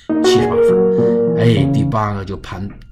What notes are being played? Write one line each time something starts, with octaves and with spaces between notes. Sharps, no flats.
A#3 D#4
F#4
A#2 G#4
A#4
F#3
A#2
E3
C#3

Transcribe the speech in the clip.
七十八分。哎，第八个就排